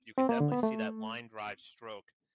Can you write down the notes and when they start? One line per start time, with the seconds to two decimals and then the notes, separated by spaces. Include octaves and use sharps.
0.18 C4
0.29 A#3
0.40 D3
0.52 B3
0.63 A3